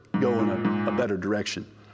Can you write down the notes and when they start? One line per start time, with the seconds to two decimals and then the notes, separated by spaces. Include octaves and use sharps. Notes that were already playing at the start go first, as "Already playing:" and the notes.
0.14 G#2
0.39 A#2
0.65 G#2